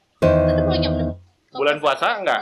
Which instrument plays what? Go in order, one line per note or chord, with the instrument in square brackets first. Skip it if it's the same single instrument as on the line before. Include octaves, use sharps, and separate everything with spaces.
[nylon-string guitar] E2 D#3 C5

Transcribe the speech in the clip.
tetap lo jam enam Kalau Bulan puasa- puasa enggak.